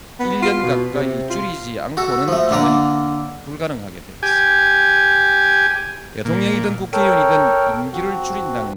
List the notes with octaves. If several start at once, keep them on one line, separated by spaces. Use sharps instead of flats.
B3
F4
B2
C3
F4
F#4 A4
F3 A3
D3 A#3 D4 D5 A#5
G4 G#5
A#2
A4 A#4 C#5 G5 F6
F3 C4 F#4